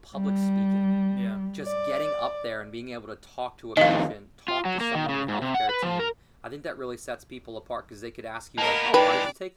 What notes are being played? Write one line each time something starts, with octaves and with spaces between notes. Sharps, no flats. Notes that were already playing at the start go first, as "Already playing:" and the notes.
G3
D5
F2 D#3 D#5 F5
F4
F#3
A#3
D#3
C#3
G#2
C3
F#5
B4
F3
A#4
A#3 B3 A#4 D#5 A5
E3 G#3 D#4 B4 D5 G5 B5